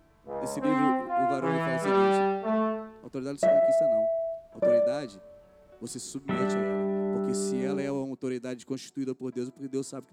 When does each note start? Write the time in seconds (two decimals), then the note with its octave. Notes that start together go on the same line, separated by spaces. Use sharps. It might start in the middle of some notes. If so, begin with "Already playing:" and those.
0.26 C#2
0.60 C4
1.07 F4
1.41 E3
1.81 G3
2.42 A3
3.43 E5
4.62 D5
6.29 G3 D4 E5